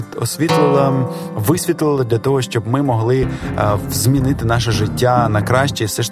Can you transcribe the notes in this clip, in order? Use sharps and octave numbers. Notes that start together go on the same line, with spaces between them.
E3 F#3
C2 C3 E3 C4
F#1 F2 A2 C#3
G#1 E2
G1 B2 D#3 A#3
E1 D3 A3 D4
D2 G#2 F3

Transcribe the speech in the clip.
освітлила, висвітлила для того, щоб ми могли е, змінити наше життя на краще, і все ж